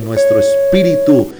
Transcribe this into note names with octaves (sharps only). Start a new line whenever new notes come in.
C#5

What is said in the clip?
nuestro espíritu,